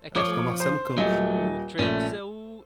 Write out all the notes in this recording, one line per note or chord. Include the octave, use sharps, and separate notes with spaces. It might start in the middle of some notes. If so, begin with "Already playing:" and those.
F3 C#5 D6
C5
D#1 F#3 A3 D#5
A#1 A3 C#4